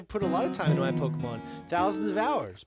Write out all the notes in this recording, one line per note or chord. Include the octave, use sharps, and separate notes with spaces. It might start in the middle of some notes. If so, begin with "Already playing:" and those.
F#3 C4 C#4 D#5
D#3 F3 B3 B4
A#3 C#4
D#4 A4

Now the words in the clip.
put a lot of time into my Pokemon, thousands of hours,